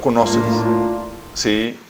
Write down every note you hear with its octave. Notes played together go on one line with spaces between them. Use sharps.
G#2 A#3 D4 F4
A#2
A2
A#3 D4 F4